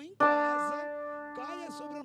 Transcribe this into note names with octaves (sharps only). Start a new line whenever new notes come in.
D4 A5